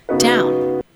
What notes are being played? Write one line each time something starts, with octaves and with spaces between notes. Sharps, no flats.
C#3 B3 D#4 F#4 B4